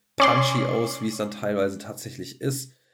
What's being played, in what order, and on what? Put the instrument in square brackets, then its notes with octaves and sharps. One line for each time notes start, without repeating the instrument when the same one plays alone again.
[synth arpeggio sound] C#4 D5 C6